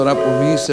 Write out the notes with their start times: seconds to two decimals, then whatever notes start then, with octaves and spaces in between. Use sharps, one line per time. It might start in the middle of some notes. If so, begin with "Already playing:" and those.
0.11 F#4
0.14 E5
0.18 A4
0.21 C#5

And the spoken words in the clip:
orar por mim. Isso